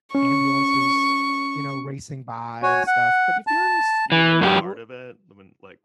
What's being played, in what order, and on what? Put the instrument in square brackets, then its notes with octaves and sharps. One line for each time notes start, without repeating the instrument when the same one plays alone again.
[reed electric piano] C#4 [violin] C#6
[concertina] F#4 C#5 G#5
F#5
A5
[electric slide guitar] E3
[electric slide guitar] F#2 F4 G4 [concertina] F5